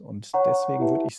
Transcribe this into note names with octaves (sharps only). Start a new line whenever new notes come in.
C#5 F#5 A#5 C#6
E4 G4 B4 E5 A5